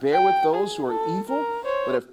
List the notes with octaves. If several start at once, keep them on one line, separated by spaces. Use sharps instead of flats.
G5
G#4
A4
A#4
C5 C#5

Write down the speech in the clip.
bear with those who are evil, but have